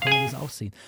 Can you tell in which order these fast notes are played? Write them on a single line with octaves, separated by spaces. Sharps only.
F5 G#4 G#5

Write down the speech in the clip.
kann man das auch sehen.